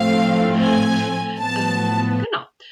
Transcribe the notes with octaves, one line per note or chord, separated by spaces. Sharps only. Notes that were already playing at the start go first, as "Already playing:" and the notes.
Already playing: A2 F3 A3 C4 F5
G#5
A2 F3 B3 A5